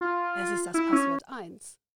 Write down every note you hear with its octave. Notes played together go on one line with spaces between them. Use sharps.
F4
E4
C#4